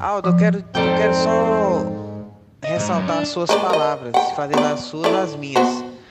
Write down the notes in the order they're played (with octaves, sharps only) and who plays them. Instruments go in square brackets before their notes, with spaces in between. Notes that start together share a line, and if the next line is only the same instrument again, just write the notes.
[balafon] F3
[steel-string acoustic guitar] F2 A#5 [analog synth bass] G#2 [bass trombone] C4 [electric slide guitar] A4 D5 G5
[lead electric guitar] D#5
G#2
F#2
D4
[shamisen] G#3 B4 D5
A#4 D#5
F#5 G5
B3 D5
E4 A4 D5
B3 F#4 C5